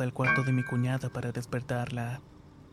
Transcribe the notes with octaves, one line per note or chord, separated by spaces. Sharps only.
C#6 G6 C#7 D7